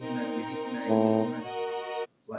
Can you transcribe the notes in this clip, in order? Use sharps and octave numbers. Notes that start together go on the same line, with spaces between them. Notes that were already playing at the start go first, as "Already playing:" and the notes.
Already playing: C4 D#4 A#4
A2
F#4 A#4 D#5